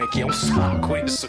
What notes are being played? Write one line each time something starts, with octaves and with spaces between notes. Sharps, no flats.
D#6
F1
E6
D2
F#2
E2
D5
C4